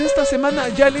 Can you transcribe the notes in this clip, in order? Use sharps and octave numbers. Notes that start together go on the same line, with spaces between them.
C#5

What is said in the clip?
esta semana ya le